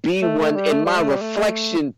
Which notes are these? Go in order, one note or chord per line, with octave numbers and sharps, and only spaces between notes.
A3
A3
G3
A3
G3
A3
G3
A3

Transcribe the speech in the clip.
be one. In my reflection